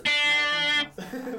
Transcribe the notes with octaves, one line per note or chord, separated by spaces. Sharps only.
D4